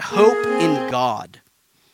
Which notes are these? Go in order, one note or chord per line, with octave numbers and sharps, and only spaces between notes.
A#3 G#4
C4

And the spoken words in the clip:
Hope in God.